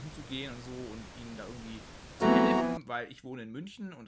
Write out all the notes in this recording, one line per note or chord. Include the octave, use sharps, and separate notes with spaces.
E3 F#3 G3 A3 B3 C4 F#4 A#5